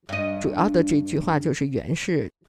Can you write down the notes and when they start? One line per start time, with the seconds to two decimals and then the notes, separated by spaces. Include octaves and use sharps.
0.09 G2 D#5